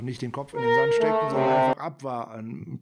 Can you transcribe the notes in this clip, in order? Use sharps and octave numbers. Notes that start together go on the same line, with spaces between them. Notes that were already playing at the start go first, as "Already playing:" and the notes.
A#4
A3
C3